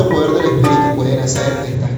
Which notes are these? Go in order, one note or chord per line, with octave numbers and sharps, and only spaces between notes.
F4
G4
F4
G4
D3 G3 D4 A4
C#3 G3 A#3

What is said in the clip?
el poder del Espíritu, pueden hacer estas